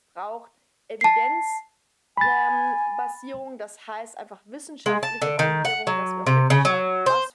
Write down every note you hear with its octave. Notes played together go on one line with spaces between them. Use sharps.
A5 C7
G#5 B5 A6
G#3
A5
D3
D#3
F#5
F#3
C3
C#3
F#3
C5